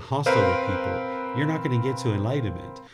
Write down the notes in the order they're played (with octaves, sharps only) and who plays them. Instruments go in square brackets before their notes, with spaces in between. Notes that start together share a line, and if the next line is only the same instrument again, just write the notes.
[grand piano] C4 A#4 B4 F5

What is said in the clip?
hostile with people, you're not going to get to enlightenment.